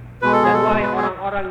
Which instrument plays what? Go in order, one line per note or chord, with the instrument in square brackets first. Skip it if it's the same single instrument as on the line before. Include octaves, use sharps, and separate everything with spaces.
[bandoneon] B2 G#3 B4
A4
G#4
A4
B4
G#4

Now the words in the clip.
Dan wahai orang-orang